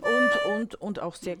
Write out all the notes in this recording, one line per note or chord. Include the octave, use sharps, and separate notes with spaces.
D5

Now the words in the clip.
Und, genau. und, und auch sehr mhm.